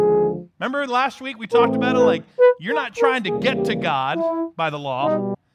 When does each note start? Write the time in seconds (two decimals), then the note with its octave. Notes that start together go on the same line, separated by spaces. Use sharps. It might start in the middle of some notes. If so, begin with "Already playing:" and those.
Already playing: D#2 D3 F3 G#3 G#4
1.53 A2 E3 A3 C4 A#4
1.96 B4
2.41 B4
2.70 A#4
2.99 A#4
3.28 E2 C#3 E3 G3 A#3 G#4
3.57 G4
4.15 E4
5.02 B2 G3 D#4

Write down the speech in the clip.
Remember last week we talked about it? Like, you're not trying to get to God by the law,